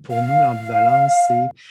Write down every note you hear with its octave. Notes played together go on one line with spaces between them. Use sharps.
F5